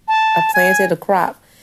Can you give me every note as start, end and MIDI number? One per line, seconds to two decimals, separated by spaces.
0.08 0.51 81
0.54 0.87 80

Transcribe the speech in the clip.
I planted a crop